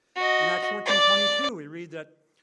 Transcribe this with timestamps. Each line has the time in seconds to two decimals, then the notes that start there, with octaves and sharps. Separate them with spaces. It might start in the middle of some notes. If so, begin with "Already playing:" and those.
0.16 F#4 D#5
0.85 D5 D6